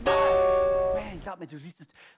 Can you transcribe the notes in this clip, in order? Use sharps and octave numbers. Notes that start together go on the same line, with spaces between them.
D#4 F#4 G4 C#5